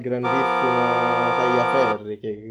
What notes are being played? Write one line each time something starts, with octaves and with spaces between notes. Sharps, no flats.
F3 B3 A#4 D6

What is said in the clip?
grandissimo Tagliaferri. Che